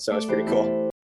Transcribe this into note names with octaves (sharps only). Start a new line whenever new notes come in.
A3 A4 D5
E3 G4 C5
E2 E4 A4